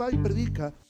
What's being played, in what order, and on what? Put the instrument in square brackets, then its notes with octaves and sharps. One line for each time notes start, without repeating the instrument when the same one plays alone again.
[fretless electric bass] G1 G2 D3 D4